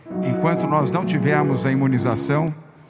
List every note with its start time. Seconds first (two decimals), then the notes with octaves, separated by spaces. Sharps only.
0.05 E4
0.10 B1 D#4 F#4
0.23 E4
0.33 D#4 F#4
0.56 B2 E4 G#4
0.79 F#3 A3
1.03 B1 A3
1.15 G#3
1.27 F#3
1.39 E3 G#3
1.49 A3
1.95 C#2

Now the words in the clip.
Enquanto nós não tivermos a imunização